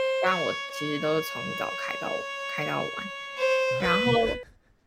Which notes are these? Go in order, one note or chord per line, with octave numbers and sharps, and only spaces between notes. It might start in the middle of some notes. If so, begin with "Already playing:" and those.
Already playing: C5
C#5
C#5
C5
B4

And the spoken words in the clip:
不然我其实都是从早开到开到晚。然后